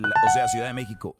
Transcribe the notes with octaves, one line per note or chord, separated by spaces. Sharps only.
F#6
A5
F#5